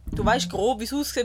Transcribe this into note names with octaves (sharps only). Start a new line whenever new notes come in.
E3
D#3
A#3
F3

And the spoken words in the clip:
Du weißt grob, wie es aussieht.